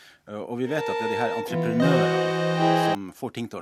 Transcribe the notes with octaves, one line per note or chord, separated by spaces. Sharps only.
A#4 A5
E3 B3 F4
E3 F#4 C5 D#5
E4 G#4 G5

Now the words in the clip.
Uh, og vi vet at det er de her entreprenørene uh, som får ting til